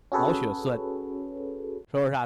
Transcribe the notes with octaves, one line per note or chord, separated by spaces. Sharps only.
C#4 F#4 G#4 A4 B4 C#5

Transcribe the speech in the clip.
脑血栓，是不是啊？